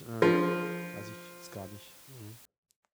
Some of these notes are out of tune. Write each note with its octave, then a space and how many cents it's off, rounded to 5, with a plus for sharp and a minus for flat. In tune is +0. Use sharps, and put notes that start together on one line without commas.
F3 +0